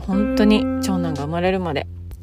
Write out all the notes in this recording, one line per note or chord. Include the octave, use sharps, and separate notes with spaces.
C4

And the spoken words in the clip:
本当に。長男が生まれるまで、